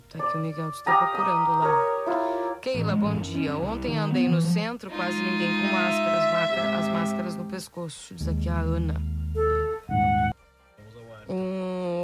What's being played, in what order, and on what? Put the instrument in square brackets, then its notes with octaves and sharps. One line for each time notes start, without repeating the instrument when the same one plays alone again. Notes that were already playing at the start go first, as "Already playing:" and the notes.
[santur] D5
G4 F5 A#5 D#6
D#5 D#6
A#4 C#5
E4 F4
[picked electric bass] A1
G#3
A1
F#2
C#4
F#2
C2
D#3
B3
E3
F3
[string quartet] G#3 D#4 F4
[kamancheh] E5
[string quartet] G#2 C3
[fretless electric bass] D#2 G#3
[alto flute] A4
[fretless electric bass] D#1 G#2 [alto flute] F#5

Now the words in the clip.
tá aqui o Miguel está procurando lá. Keila, bom dia. Ontem andei no centro, quase ninguém com máscaras, as máscaras no pescoço, diz aqui a Ana. Um